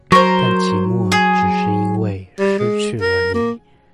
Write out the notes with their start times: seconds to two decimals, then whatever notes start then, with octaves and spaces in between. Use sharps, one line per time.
0.12 F#3 A#4 C5 C#6
1.12 G#4
2.39 G3
2.59 G#3
3.01 A#4
3.34 A#3